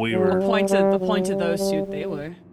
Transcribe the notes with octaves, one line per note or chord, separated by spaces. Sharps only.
F#3
G3
G3
F#3
G3
G3
G3